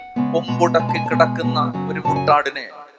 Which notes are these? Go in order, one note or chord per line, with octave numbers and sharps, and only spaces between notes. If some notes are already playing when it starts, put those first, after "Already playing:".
Already playing: F#5
C#3 G#3 B3
B2 G#3 B3
B2 G#3 B3 G#5
A5
G#5
A5
B2 G#3 B3 G#5
B2 G#3 B3
F#2 C#3 F#3
F#2 C#3 F#3 A5
G#5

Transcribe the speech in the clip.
കൊമ്പുടക്കി കിടക്കുന്ന ഒരു മുട്ടാടിനെ.